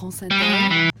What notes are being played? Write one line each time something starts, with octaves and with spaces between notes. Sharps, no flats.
G3
G#3
G3
E3